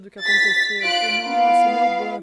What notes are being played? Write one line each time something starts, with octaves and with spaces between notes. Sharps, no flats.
A6 B6
F4 F#6 D7
B3 F5